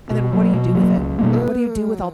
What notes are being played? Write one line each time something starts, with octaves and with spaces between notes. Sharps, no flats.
B2
F#3 A#3
B2
F#3 A#3
C#2
B2 G3 A#3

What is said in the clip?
And then what do you do with it? What do you do with all Mm.